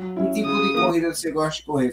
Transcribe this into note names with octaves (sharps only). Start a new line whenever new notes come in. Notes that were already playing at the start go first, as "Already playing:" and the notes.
Already playing: F#3
C#4 E4
C#3 D#6
E3 A#3